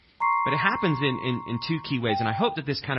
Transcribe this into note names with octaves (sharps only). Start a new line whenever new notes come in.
A#5 C6 C#6 C7
G5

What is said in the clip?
But it happens in, in, in, two key ways, and I hope that this kind